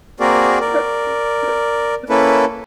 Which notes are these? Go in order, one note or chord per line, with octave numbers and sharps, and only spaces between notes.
A#3 C4 F#4 G#4 A#4 D5
A#4 D5
A#3 C#4 E4 A4 B4